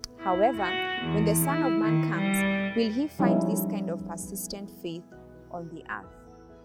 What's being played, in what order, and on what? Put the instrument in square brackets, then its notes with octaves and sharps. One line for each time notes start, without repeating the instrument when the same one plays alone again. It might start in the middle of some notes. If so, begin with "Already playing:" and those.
[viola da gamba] E4
F#4
E2
E4
D#3
G3
[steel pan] F3 G3 C#4 D#4 E4